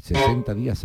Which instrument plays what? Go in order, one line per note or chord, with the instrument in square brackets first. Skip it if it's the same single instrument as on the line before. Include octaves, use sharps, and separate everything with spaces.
[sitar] C3